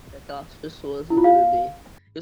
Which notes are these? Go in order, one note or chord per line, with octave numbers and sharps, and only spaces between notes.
E4
F4
F5